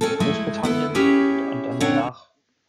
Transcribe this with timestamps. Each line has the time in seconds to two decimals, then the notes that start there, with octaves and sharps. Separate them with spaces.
0.01 G#3 C4 C#4 A4
0.20 G#3 A3 E4
0.63 B3 E4 A4
0.95 C#4 E4 G4 G#4 C#5
1.80 D3 C4 D4 D#4 C#5 F#5